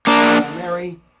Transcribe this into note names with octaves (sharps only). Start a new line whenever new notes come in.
A#3 D4